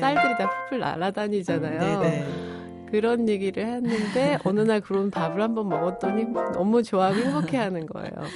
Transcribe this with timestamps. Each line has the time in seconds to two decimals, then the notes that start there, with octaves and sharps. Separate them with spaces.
0.16 F5
0.44 C5
1.48 B2 D#3 C#4 C5
2.01 E3 F3 B3 A#4 B4 E5
2.25 F2 A3 F4
5.16 E4 D5 G5 A5
5.71 G#4 A#4 B4 E5 F5
6.03 G#3 B3 G4 C#5 E5 G5
6.34 F4 A#4 C5 D#5 E5 A#5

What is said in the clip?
쌀들이 다 풀풀 날아다니잖아요. 네네. 네. 그런 얘기를 했는데 어느 날 그런 밥을 한번 먹었더니 막 너무 좋아하고 행복해하는 거예요.